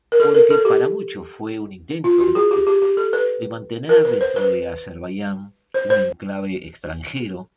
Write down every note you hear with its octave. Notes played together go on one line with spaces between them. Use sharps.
A#4
A4
A#4
A4
G4
F4
F#4
G#4
G4
G4
G4
A4
B4
A#4
B4
C5
B4
C5
C5